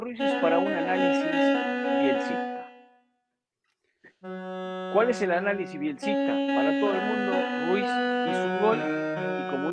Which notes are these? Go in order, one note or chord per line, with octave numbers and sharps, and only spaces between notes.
C#4
B3
C#4
D#4
C#4
B3
C#4
C#4
D#4
C#4
B3
C#4
C#4
B3
F#3
C#4
C#4
G#3
B3
C#4
B3
B3
F#3
D#3
F#3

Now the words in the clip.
Ruiz es para un análisis bielcista. ¿Cuál es el análisis bielcista? Para todo el mundo, Ruiz hizo un gol y como